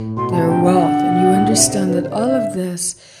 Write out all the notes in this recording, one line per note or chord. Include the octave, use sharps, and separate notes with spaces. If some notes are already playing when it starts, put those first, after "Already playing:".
Already playing: A2
B2 C6
C3 A5
D3 G5
D3 F#5
B2
B2
A2
B2
D5
C3 E5
D3 C5
D3 B4
D3 C5
D5
C5
E5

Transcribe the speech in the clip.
their wealth. And you understand that all of this,